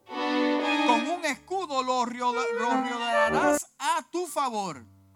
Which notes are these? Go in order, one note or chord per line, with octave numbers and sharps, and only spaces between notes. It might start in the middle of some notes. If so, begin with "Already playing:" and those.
B3 D4 F#4 A4
D4 D#4 D#5 G#5
A#4
B4
C4
B5
A#5
D5
D#2
D4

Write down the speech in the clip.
con un escudo lo, rodearás a tu favor.